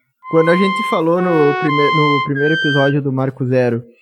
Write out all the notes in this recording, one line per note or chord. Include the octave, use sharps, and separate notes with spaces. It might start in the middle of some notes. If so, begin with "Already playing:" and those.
C6
F#4
C6
G6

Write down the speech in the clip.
Quando a gente falou no, prime no primeiro episódio do Marco Zero